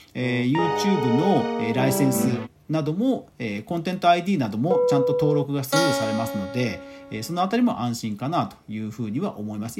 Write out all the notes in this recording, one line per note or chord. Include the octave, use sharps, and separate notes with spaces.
A#2
G2 G#4 D#5 F#5 A#5
A4
A#3
G3 E4
A2 A3 B3
B4
C#4 A#4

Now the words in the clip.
えー、YouTube の、えライセンス、なども、えー、コンテント ID などもちゃんと登録がスルーされますので、えー、そのあたりも安心かなというふうには思います。